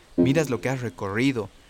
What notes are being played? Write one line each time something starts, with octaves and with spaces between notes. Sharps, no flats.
F2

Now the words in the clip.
miras lo que has recorrido,